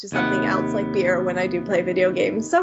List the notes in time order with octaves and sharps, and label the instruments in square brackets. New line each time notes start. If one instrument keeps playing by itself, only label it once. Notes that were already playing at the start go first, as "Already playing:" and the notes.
[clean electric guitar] D#2 C3 B3 F#5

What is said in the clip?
to something else like beer when I do play video games. So